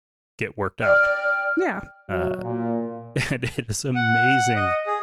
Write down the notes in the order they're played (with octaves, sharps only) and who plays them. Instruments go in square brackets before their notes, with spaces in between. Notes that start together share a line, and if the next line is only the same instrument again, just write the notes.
[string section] D5 [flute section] G5 F6
[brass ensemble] F#3
A#2
[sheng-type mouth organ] F#5
D#5
G#4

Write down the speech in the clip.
get worked out. Yeah. uh, and it is amazing